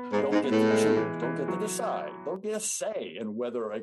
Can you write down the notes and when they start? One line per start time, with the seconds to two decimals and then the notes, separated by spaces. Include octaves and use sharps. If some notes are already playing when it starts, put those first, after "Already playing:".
Already playing: B3
0.12 G#2
0.18 G#3
0.31 G#2
0.44 B3
0.51 A2
0.71 G#3
0.97 E3
1.22 E3
1.48 F#3